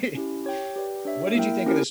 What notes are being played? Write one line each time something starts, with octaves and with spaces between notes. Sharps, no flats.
C#4 E4 G4
G4 C#5 G5
G4 B4 D5 G5
D4 G4 C#5 E5
A#3 E4 A#4 E5 G5
C#4 E4 G4 A#4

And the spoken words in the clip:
me? what did you think of this